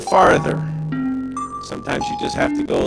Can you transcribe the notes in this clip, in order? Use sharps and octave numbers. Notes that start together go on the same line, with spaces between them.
G5
D#3
C4
D6
G#5
D4